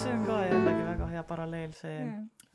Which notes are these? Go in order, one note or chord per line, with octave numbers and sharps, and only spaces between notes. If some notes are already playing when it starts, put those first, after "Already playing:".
Already playing: A1
G3
A3 F#4
E4